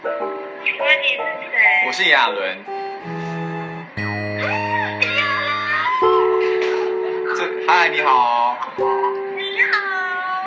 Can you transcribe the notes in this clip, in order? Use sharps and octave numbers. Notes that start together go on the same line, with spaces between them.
E4 A#4 C5 D5 E5
D4 D#4 G4 A#4 G#5 C6
C#5 D#5 E5 A#5 B5
D#4 A#4 D#5 F5 A5
F#5 A5
B4
G4
E3 G#4 A5
G#2 A#6 B6 D#7
F6 G#6 C7
F#4 A4
G4 C5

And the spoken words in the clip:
请问你是谁？我是亚伦。这，嗨，你好，你好。